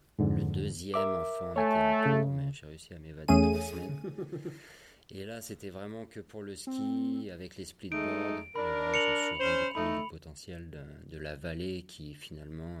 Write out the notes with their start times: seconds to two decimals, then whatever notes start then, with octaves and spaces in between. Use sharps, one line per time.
0.19 F2 G#2 D3
0.94 A#4 E5 D6
1.56 A3 C#5 G#5
2.06 C#3
3.28 E2 A3 C#4 G#4 D#7
6.67 C4
7.92 G#3 A3 D#4 D7
8.56 D4 A#4 B5
8.94 C#7 F7 F#7
9.39 C#4 C5
9.75 A3 D#4 B5